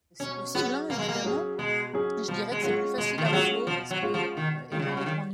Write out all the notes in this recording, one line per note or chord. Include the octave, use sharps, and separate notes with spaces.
B2 C#4
F#3 B3 C#4 G#4
B2 A#3
G#3
A#3
F#3 C#4 G#4
B2 G#3
F#3 C#4 G#4
B2 F3
G#3
F#3 G#3 C#4 F4 G#4
B2 G#3
D#3
F3
F#3 G#3 C#4 F4 G#4
B2 F3
F#3
G#3 C#4 F4 G#4
F3
B2 D#3
D#3 G#3 C#4 F4 G#4
C#3
B2
C#3
D#3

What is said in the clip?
C'est possible, hein, évidemment. Je dirais que c'est plus facile à Oslo parce que euh, et dans les grandes